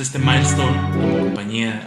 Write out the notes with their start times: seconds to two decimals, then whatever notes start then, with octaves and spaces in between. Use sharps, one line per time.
0.15 F#2 D3 F#5 C#6 A#6
0.91 F#3 C#4 E4 G4 B4